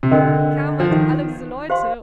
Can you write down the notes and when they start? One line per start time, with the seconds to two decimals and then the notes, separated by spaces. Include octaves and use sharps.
0.03 C3
0.11 D3 A#4 D#5 G5
0.80 F3
0.91 D#3
1.69 G4 C5 F5 C6